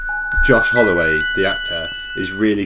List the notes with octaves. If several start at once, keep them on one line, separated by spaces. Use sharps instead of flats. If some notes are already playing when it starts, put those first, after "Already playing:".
Already playing: F#6
G#5
F#6
F#6
B6
F#6
F#7
F#7
F#7
E7
F#6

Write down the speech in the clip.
Josh Holloway, the actor, is really